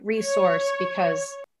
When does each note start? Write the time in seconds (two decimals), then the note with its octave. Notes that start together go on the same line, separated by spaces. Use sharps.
0.17 C#5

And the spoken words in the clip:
resource because